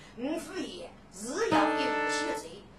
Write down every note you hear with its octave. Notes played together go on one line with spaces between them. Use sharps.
D4 D#4 A4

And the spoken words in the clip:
五夫爷日要一日血贼，